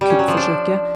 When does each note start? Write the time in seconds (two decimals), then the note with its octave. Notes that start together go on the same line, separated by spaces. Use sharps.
0.01 G3
0.10 C#4
0.19 F#3
0.28 F3
0.37 D4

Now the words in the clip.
kuppforsøket,